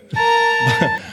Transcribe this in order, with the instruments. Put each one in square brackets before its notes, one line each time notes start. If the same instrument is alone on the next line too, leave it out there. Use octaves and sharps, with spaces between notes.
[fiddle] A#4 A#5 [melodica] A5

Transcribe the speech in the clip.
but,